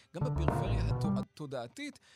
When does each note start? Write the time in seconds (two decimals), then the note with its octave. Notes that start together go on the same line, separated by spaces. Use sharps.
0.21 D3
0.36 D2
0.50 A#2
0.66 A1
0.90 B2
1.04 G3